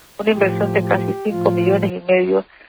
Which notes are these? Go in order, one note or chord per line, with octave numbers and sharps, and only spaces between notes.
A2 F3 G4
G4
A2 F3 F4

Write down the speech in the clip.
una inversión de casi 5 millones y medio